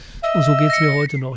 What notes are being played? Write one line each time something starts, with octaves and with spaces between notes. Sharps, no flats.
D#5 E5 E6
A#6 C#7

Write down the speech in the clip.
Und so geht es mir heute noch.